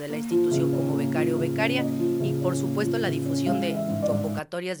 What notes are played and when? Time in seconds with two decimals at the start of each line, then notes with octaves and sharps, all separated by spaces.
0.10 A#3
0.31 F3
0.51 C#3
0.73 C#4
0.94 A#3
1.15 F3
1.36 C#3
1.57 C#4
1.78 A#3 D#5
1.99 F3
2.20 C#3
2.41 C#4
2.62 A#3
2.83 F3
3.04 C#3
3.26 C#4
3.46 G#3 F5
3.67 E3
3.75 E5
3.88 G#2
4.02 D5
4.09 G#2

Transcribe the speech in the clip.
de la institución como becario o becaria y por supuesto la difusión de convocatorias